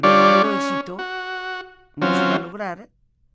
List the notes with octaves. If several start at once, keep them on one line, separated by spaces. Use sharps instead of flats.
G3 D4 F4 C#5 D5
C#4
F#4
F#3 C4 C#4 F4